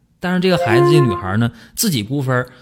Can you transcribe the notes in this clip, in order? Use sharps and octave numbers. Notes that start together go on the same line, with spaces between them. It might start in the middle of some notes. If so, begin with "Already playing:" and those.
C5
F5
F4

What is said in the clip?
但是这个孩子，这女孩呢，自己估分